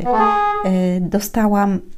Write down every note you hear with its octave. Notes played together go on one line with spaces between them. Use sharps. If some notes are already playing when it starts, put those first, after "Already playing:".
B3
A3
G#4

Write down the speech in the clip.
Y, dostałam,